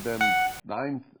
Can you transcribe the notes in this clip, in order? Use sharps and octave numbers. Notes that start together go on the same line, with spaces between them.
F#5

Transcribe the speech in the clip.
been nine,